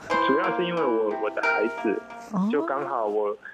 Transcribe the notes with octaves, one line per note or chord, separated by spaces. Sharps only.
E3 C5
A#3
E3
C3
C3 A#4
A#3
A#3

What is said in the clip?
主要是因为我我的孩子，就刚好我